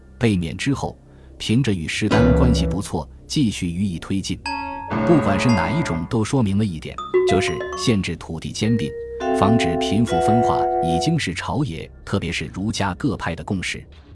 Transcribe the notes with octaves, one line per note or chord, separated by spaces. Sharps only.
C#2 A#2 E3 C#4 B4
C#4 A5 A#5 G#6
G1 C2 A2 F4 G#4 C#5
A5 B5 C7
D#6
F#4
F5
C6
D#5
C#6
A#4
C4 F#4 A4 E5 F5 G5
F4 B4 E5 F#5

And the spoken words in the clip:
被免之后，凭着与施丹关系不错，继续予以推进。不管是哪一种，都说明了一点，就是限制土地兼并，防止贫富分化，已经是朝野，特别是儒家各派的共识。